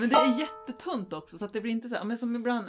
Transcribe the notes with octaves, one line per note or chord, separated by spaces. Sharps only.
A4 D#5 A#5